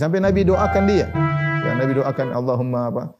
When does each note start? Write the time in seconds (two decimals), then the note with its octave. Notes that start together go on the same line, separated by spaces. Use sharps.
0.24 E2 A2
0.53 F5 G5
1.15 D3 D#3 E4
2.19 F#4 B4